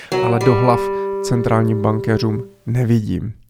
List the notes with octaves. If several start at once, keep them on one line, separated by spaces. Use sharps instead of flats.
F#3
G3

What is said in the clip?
ale do hlav centrálním bankéřům nevidím.